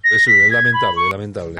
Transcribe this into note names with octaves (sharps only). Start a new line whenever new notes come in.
A#6
B6
G#6
B5
C#6